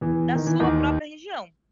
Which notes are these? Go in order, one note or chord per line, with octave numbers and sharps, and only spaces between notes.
E2 E3
D#3
E3
D#2 D#3